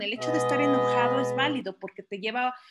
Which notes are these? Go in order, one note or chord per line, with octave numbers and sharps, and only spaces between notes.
B2 G#3 B3 D#5